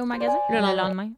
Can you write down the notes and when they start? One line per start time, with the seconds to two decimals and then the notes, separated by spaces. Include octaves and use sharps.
0.13 C5
0.20 D5
0.28 G#5